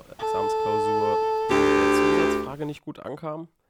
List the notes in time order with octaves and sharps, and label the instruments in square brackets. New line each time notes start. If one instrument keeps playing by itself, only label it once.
[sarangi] A4
[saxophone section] D2 G4